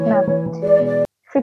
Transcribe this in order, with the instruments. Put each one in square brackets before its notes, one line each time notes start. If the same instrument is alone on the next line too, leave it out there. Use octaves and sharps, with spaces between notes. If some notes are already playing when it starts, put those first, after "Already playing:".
Already playing: [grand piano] E3 [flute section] C#5
[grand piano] E3
E3
E3
[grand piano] G#3 [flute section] D5
[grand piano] B2
[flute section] D5